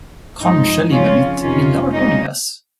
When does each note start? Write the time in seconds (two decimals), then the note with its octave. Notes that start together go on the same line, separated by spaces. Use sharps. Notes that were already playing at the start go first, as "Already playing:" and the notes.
0.40 G2 F3 G#3 D#4
0.91 C#3 F3 C4 C#4 F4
1.42 F2 C3 D#3 C#4 F4
1.93 G3 A#3 C#4 D#4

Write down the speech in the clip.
Kanskje livet mitt ville vært annerledes